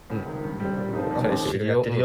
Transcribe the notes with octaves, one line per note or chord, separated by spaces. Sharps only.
C#2
C3 D#3
G2
G3 C4
A#2
F3 C4 D#4
D#2
C#3 G#3 C4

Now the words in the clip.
うん。うん。もうあ彼氏いるよ。